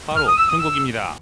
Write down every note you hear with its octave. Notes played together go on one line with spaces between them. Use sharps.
F6
D#6
E6
D#6
E6